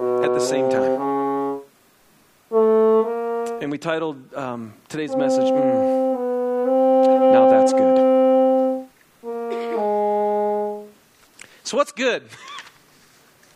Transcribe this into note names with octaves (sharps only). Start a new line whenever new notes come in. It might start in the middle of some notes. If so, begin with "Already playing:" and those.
Already playing: B2
C3
C#3
A3
A#3
C4
B3
C4
C4
C4
A#3
G#3